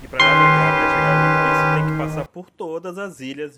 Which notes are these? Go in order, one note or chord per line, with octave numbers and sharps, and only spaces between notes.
D#3 C#4 G4 B4 C6